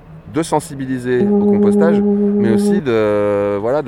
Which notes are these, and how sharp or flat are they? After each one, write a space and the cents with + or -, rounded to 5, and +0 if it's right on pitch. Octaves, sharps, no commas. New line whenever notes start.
G#3 -30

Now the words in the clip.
de sensibiliser au compostage, mais aussi de,